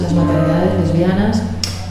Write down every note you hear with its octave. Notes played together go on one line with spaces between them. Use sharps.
D4
C5
D4
E5
D#5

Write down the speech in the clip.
las maternidades lesbianas